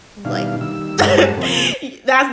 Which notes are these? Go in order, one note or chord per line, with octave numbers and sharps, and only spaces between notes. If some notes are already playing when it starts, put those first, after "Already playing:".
B2 D#3 G3 D4 E4 F5
D#3 G3 E6
G2 G#3 G4 A4 A#4 F#5
C#3 F3 A#3 C4